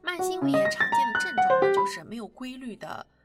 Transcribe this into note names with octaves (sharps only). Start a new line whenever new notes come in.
F#4
C#3
D#5
A#6
A6
A#5
F#6
F#5
C5
G4
B5